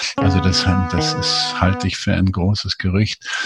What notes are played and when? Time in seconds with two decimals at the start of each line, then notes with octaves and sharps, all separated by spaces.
0.18 C#3 B3 C#4
0.98 D#3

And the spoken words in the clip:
Also das, das ist, halte ich für ein großes Gerücht.